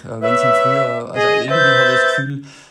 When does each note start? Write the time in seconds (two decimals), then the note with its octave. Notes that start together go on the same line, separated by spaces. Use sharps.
0.22 B4 C#5 E5
1.15 G#4 D#5
1.50 B4 C5 E5 G6 A6